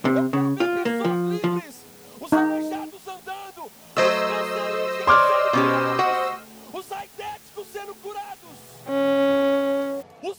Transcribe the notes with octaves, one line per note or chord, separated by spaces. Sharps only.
C3
C#3
F4
A#3
F3
F3
D#4
F#3 A3 C5 D#5 E6
C#5 D5 C6 D6 F6
B2 C#4 G4
F#4 F#5
C#4